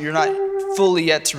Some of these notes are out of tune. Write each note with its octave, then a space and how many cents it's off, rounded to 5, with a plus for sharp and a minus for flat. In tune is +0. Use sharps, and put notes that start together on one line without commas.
G4 -5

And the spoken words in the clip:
you're not fully yet to